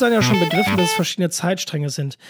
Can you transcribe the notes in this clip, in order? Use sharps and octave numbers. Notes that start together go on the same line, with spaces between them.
B2
A4
E5 F#5
G2
A4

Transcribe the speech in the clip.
dann ja schon begriffen, dass es verschiedene Zeitstränge sind.